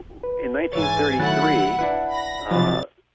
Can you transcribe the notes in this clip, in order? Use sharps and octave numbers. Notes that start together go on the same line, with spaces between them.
B4
G#2 E3 C#5 G#5 A6
D#3 F#3 A3 E4 F#5 F#6 A6
D4 E4 B4 F#5
B5 A#6
C3 F3 F#3 A6